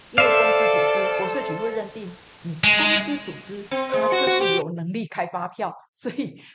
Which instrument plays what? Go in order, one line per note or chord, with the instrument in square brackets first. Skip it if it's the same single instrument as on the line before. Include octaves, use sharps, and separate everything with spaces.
[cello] A4 [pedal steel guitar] C5 E5 F5 [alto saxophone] D5
[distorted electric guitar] G#3
[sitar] C4
G#3
F#4
F#4
G4